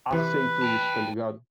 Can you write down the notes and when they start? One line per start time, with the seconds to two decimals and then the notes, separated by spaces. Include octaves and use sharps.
0.11 C3 E3 B4
0.62 G5 A5